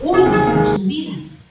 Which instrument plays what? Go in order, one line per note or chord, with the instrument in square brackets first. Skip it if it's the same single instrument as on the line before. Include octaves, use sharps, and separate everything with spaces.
[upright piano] C3 [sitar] G#4
[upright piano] D#2 D#3
[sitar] G#4
[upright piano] A#3
G#3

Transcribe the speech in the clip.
Huye por su vida,